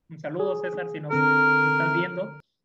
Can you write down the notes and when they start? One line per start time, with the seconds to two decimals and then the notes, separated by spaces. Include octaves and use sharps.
0.40 G#4
1.11 D3 C4 A4 A#4